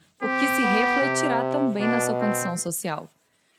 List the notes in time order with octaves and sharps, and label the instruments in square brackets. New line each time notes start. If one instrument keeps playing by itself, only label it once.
[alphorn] C4 [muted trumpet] G4
[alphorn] B3
C3
[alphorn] B2 [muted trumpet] D4
[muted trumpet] C4